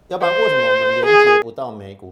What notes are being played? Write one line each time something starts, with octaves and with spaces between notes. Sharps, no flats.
C5
G#4